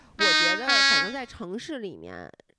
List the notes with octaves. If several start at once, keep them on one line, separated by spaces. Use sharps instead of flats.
D#4
C#4